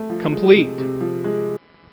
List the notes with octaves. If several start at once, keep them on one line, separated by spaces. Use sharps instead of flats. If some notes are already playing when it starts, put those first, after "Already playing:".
Already playing: A3
F3
G#3
C3
C3
F3
G#3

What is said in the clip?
complete.